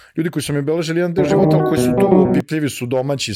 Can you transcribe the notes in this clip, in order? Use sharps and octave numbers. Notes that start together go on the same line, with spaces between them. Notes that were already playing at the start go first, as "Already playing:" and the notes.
D3
G3
D#3
F#4
B2
G3
F#3
B2